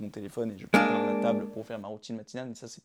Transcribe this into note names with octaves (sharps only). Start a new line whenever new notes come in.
G#3 A#3 D4